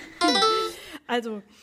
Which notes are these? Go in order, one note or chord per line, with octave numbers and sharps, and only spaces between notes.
F4
B4
G4
A4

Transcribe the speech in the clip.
Also